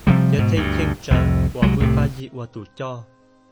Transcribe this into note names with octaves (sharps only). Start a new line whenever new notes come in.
C3 F3 G3
G#2 B2
D2 G2
C2 F2 A2
C2 F#3 G#3
C2 A2 C3